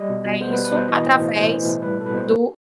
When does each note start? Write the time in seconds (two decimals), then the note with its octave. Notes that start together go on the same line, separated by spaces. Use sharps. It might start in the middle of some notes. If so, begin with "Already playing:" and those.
Already playing: G3 D#5
0.09 B2
0.25 B2
0.40 B3 C5
0.53 B4
0.57 G3
0.65 B4
0.73 B2 C5
0.88 E3 D#5
1.03 A2 D#5
1.19 A2 C5
1.35 A3 C5
1.51 E3
1.66 A2
1.82 G3 B4
1.98 B2 A4
2.06 B4
2.14 B2 C5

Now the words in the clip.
É isso através do,